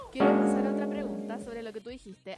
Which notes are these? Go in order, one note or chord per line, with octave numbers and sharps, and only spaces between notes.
G#3 A#3 C#4 D4 F#4